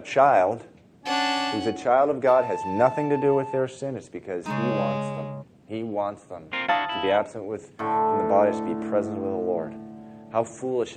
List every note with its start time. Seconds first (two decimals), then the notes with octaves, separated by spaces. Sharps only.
1.05 C#4 D4 F#5 A5
2.26 A5
4.46 C#3 G#3 D#4
6.53 C4 F4 A#4
6.68 D4 E4 F#4 F5 A5 D#6
6.89 E4
7.79 A2 D3